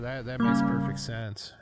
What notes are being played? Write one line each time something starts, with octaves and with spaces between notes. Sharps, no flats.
C#3 G3 A#3 C#4